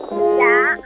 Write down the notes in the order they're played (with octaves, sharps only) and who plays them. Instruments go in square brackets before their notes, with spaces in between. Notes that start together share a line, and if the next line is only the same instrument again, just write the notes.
[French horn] G#3 [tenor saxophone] F4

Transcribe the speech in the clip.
Dạ.